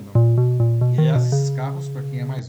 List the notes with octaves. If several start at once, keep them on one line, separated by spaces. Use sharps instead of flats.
A#2
B2
A#2
B2
D#3
B2
C#3